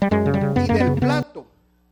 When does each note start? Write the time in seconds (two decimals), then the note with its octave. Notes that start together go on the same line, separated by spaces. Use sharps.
0.02 G3
0.11 F#2 G#3
0.26 C#3
0.34 G3
0.41 C#3
0.56 F#2 B3
0.69 F#2 A#3
0.80 B3
0.87 C#3
0.97 A#3
1.02 C#3 B3